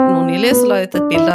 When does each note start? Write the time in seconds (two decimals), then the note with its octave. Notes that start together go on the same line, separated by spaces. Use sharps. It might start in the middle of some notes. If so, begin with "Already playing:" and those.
Already playing: C4
0.51 B3
0.94 D4
1.14 E4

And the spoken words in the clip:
nå nylig så la jeg ut et bilde